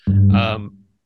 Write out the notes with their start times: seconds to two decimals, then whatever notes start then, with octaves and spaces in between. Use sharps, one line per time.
0.07 G2